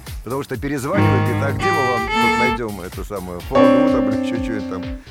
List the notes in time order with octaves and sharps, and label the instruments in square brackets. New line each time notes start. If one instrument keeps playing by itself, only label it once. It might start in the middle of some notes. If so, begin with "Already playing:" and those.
[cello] G#2 D#3
G4
A#3 A4
[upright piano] C4 D4 C#5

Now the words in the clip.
Потому что перезванивает, говорит, а где мы вам тут найдем это самое фуагру там или что-нибудь там.